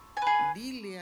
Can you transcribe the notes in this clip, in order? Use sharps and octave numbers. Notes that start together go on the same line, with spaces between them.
G#4 B4 G#5